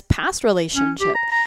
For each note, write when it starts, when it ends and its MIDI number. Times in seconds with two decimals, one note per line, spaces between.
0.75 0.92 61
1.00 1.13 67
1.15 1.30 82
1.32 1.44 82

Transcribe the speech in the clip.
past relationship,